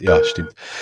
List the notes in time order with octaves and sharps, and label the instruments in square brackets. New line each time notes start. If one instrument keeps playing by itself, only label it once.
[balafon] A#4